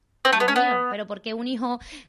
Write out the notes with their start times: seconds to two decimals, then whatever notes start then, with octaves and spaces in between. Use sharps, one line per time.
0.25 C4
0.33 A3
0.40 B3
0.48 C#4
0.56 B3